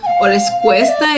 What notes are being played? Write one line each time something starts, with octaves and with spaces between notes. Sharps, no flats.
G#5
F5
F5
E5
D5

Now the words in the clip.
o les cuesta